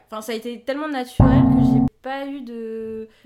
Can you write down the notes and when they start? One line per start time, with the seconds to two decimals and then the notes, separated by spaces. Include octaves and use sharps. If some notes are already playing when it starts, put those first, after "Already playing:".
1.19 F#1 C3 A#3 C4